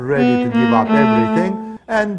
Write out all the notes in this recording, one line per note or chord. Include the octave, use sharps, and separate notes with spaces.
B3
A#3
A3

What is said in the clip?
ready to give up everything. And